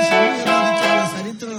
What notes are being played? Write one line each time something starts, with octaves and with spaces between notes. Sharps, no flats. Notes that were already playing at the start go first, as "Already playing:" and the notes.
Already playing: E4
F#4 A4 D5
E4 F4 G#4 C5 E5
F4 G#4 C5 E5